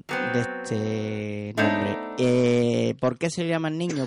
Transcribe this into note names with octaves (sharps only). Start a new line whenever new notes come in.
F#3 B3 C4
A3 B3 D4 D#4 C5 C#5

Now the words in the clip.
de este nombre. Eh, ¿Por qué se le llama niño?